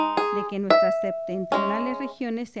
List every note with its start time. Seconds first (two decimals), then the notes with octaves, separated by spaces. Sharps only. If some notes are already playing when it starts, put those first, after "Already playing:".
Already playing: G#3 D#4
0.17 G#4
0.70 E5
1.52 G#3 C#4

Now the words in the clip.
de que nuestras septentrionales regiones se